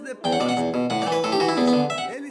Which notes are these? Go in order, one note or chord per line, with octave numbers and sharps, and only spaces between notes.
E2 G5
F#5
B2 D5
F#5
E2
B2
A2 F#5
E3 D5
B4
A2 A4
G4
E3 F#4
E4
E2 B3
B3
D3
E5
F#5